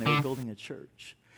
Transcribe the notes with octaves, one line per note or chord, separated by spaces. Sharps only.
D3